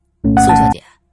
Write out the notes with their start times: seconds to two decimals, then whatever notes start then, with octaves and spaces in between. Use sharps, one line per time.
0.24 C2 A#2 A3 C#4
0.37 F#5
0.49 A5